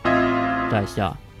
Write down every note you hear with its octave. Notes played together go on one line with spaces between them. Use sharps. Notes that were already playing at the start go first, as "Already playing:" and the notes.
A1 C4 F4 D#5 E5 G#6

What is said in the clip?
在下